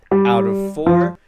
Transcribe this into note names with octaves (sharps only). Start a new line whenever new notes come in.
G3
F3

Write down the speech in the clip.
out of four.